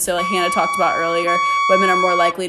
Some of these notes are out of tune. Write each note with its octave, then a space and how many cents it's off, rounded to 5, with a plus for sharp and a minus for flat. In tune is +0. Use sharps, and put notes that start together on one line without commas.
C#6 +35
C#6 +25